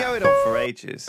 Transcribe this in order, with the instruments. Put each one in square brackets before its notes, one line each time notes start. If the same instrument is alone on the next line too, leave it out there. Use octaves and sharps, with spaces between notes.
[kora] C#5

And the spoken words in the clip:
going on for ages.